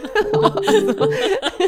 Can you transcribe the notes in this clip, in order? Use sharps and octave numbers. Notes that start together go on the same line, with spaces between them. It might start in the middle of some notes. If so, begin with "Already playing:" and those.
G#4
D3 A4
G4
G3 B3 D4
G4
D3 A4